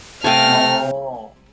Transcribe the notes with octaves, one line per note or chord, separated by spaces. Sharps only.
C3 A3 F5 G5 G#5 F6 A#6